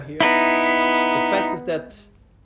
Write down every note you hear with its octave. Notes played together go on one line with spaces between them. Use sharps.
B3 D#4 E4